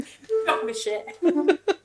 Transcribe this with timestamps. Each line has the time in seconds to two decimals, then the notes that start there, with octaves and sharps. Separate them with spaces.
0.30 A4
1.22 F4
1.34 D4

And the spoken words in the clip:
Not me shit.